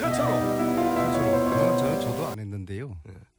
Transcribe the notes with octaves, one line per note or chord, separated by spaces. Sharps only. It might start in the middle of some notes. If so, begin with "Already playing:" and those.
B2 E5
D#5
D5
B2
D#4 D#5
G3
B3 E4 E5
B3 F4 F5
B2 E4 E5
B2 C#5
B3 C5
C#5
B2 C5
B3
G3